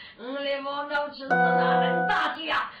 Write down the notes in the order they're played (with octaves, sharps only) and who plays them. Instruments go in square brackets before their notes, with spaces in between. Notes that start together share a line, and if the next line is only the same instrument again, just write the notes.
[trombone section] F3 [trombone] B3 [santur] F#5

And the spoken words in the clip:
你我老吃子哪能打的呀？